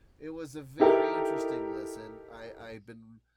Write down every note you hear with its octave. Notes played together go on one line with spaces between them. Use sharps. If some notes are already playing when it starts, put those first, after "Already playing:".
D#4 E4 G4 A4 A#4